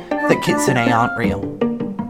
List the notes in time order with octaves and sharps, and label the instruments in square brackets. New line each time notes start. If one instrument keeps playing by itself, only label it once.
[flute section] D4 [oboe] A5
[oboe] B5
[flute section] D4 [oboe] A5
[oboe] B5
A5
F5
A5
F5